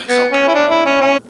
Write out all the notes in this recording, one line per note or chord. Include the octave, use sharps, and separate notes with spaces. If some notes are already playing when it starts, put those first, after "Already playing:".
B3
C#4
E4
D4
E4
C#4
C#4